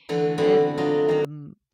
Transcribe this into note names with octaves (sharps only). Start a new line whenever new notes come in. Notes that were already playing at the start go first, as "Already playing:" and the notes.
D3 E3 A3
D3 B3 C4 F#4
F#3 D4 F4 D#5
A#3 A#4